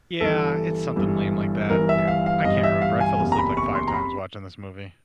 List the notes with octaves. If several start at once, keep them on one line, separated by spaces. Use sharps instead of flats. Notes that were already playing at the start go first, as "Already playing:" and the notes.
G1 G2 E3 A4
G1 G2 E3
G1 G2 E3 A#4
E5
F5
F5
G1 G2 E3 D#5
E5
F5
G#5
F#1 E2 C3
A#5
B5
C#6
C6
A#5
C3 B5